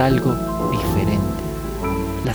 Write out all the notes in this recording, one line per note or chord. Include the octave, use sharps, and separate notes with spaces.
A2 E3 F#3
A#1 D#2 E3 B4 A5 C6
G1 F2 E3 F#3
D2
G3
F#2 A4 A5 B5 E6 D7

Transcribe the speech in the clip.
algo diferente. La